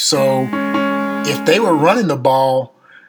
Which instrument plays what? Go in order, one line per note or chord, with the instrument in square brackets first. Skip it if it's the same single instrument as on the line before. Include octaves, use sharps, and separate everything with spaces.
[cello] G#3
[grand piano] C#4
C#4